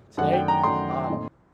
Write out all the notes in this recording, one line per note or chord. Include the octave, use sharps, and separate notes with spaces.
F#2 D#3 A3 D4 F#5
G5
A#5
F#2 D#3 A3 D4 C6
A#2 A3 C4 D#4